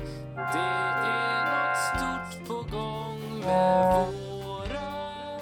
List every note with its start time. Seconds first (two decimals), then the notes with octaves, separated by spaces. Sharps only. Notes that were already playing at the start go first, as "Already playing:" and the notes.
0.38 F#4 C5 F5 G#5
3.39 F#3